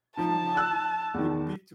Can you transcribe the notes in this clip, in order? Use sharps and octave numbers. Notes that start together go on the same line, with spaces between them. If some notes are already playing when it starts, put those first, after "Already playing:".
F3 D#4 A5
E6 F#6
E2 D#3